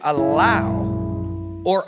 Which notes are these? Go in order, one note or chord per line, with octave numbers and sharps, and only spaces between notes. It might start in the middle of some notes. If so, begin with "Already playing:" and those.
A#1 F#2 G#3 E4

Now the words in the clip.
allow or